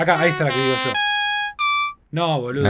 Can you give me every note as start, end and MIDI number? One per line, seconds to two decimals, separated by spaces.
0.15 0.40 66
0.50 0.92 60
0.95 1.49 80
1.59 1.88 86